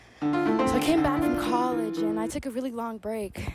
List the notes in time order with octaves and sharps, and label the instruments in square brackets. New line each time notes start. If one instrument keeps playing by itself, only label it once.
[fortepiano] D3
F4
A3 E4
C4 C5
D3
D3
E4
D4 F4
E3
E3
E3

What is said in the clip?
so I came back from college and I took a really long break